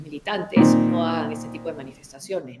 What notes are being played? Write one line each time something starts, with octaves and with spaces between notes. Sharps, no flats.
A#2 D#3 C4